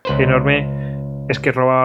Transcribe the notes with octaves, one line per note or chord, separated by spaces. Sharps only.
C#2 B4 C5